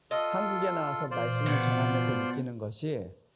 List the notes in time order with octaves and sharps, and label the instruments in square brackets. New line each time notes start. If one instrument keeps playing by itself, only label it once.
[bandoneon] F4 A4 [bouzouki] D#5
[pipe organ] A#2 E3 [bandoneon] F4 C5 D5
[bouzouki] B2 B3